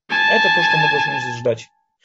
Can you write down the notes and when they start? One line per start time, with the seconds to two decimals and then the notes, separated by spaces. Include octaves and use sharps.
0.10 G#5 A5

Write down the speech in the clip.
Это то, что мы должны ждать.